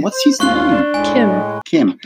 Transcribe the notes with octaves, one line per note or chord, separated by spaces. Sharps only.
C5
D#2 G#2 F4 F5 C#6 F#6 G7
D4
A2 G#3 G#5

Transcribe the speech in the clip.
What's his name? Kim. Kim.